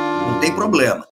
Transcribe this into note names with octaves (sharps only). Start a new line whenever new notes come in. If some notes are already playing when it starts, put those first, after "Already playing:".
Already playing: D#3 D4 F4
F#2